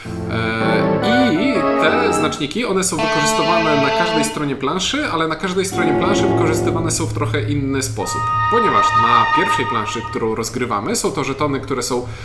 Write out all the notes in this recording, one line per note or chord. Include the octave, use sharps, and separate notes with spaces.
F2 A2
D#3 E3 G3 C4 A4 C#5
A#3 F#4 B4 D5 F#5
D4 E5
A#3 C#4 G#4 C#5 D#5 E5
F#2 A#3 D#4 G4 G#4 E6
A3
F1 E3 A3 C#4 F4 F#5
A#5 D#6